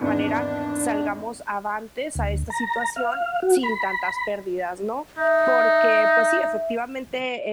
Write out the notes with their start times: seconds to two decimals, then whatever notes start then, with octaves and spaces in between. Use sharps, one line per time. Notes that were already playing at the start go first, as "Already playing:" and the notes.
0.01 G#1 E2 D4
2.15 D2
2.50 A#5
2.96 F5
3.42 F#4
3.63 B5
5.18 D#4 E5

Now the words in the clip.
manera, salgamos avantes a esta situación sin tantas pérdidas, ¿no? Porque, pues sí, efectivamente